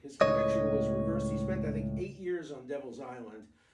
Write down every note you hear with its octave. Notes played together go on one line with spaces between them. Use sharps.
C#2 A2 C#5 D#5